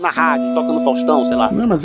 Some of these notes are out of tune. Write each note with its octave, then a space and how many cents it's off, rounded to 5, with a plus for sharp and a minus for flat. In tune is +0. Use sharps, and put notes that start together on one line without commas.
B3 +0 E5 +0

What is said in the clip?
na rádio, toca no Faustão, sei lá Não, mas